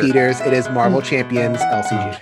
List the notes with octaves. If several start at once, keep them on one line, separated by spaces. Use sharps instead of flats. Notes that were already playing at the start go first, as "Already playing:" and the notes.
G#3
F#5
B2
E5
G#3
G#3
G#3
B2
B2
C#3 D#5
E3
F#5
G#3
F#5
G#3